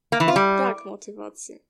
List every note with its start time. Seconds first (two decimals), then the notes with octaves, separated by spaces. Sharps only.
0.12 A#3
0.20 E3
0.28 F4
0.36 G3